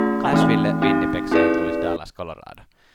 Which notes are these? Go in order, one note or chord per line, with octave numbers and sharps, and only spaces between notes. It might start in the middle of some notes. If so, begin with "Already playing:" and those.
Already playing: A3 C#4 F4 G#4
E3 A3 C4 D#4
C4 D#4 G4
C4 E4 G#4 B4 D5